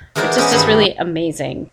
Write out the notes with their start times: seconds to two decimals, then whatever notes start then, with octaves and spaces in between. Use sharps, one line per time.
0.15 E3 G#3 F#4 A#4 C5 D5
0.38 B3 C#4 G#4 A#4 C5
0.51 G2 D#3 D4 E4